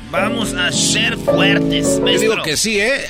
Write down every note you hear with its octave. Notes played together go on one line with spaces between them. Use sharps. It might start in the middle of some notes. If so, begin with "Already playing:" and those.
B2 G#3 C#4 D5
F#2 C#3 E3 G#3 B3
C#3 E3 A3 C#4 D5
C#3 F#3 A3 C#5
B4